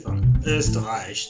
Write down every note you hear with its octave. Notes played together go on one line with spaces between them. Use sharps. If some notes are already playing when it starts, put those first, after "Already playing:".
G2
B2 A#3
C4
G#1 A#2
A2 F3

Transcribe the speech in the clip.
fan. Österreich,